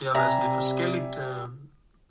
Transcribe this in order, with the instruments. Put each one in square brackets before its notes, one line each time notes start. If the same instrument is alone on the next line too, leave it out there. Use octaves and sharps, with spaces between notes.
[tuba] C3 [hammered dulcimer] G3 [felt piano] E5 G#5 [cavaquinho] A#5